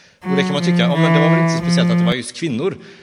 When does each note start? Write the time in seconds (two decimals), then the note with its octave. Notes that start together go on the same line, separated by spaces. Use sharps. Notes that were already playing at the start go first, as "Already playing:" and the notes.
0.24 F#3
0.59 F3
0.94 E3
1.62 F3